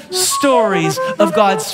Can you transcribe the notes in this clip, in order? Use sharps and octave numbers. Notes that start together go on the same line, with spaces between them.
F#4
C#6
E5
G4
G4
C5
E4
D#5
A4